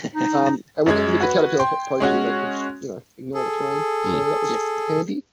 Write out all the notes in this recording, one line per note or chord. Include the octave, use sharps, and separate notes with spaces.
D#4
F#2 G#3 G#6
F#4 B4
G5 C6
G#3 C#4 F#4
G#4 A4